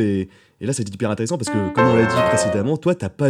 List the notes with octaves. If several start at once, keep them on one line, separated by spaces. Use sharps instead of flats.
D4
F2 F#3 A4 C5
D#5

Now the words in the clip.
Et, et là, c'était hyper intéressant parce que, comme on l'a dit précédemment, toi, t'as pas